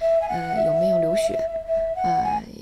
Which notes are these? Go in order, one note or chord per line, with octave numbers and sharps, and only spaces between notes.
E5
G#5
F#5
E5
E5
F#5
G#5